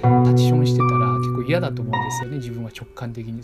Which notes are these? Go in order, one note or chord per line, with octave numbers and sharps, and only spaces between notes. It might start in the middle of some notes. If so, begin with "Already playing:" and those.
B2
D6
A#5